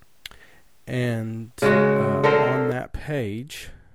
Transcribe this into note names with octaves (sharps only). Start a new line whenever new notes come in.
C#3 G#3 F#4
D3 A4 A#4 C5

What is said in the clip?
And uh, on that page,